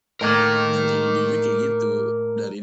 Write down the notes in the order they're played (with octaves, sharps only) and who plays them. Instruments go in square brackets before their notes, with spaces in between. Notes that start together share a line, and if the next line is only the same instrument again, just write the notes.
[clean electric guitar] A2 A#3 [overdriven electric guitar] A#4 D#5